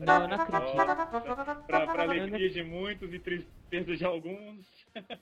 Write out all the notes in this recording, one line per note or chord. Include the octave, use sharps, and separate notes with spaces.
D4 F#4
E4
E4 G4
E4 G4
D4 F#4
E4
A#3
B3
C#4
D4
D4 F#4
E4
D4
C#4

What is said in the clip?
Não, eu não acredito. Nossa, pra, pra Eu alegria não- de muitos e tristeza de alguns.